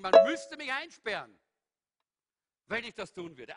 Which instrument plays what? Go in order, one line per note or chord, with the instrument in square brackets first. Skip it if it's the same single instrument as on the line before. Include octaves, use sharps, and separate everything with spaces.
[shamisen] C#5 E5